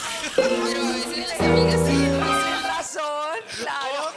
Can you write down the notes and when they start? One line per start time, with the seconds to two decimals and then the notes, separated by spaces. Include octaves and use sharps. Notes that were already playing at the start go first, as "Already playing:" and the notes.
0.38 A#3 B3 F4 C5
1.39 E2 E3 G3 A#4 C#7
1.85 C#4
2.22 G5 D#6